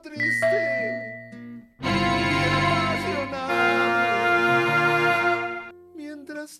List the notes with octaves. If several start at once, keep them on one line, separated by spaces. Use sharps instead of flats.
A#6 B6
E5
G1 C4 E4 F4 C#7
A#2 A#3 F4 F5